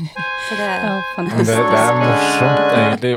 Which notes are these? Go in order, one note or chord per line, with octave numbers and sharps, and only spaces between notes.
C5 G#5
F#3 D4 A4 C#5
D3 G#3 C#4 D4 G#5 F#6